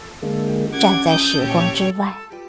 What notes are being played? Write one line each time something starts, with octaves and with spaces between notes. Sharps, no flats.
D3 G#3 A#3
C#4 F#5 D6 G#6
D#6 G6
A#2 G4 C#5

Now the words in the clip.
站在时光之外，